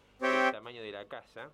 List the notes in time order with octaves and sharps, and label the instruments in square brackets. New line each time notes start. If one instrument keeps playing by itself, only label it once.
[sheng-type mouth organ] C4 G4 C#5 E5 G5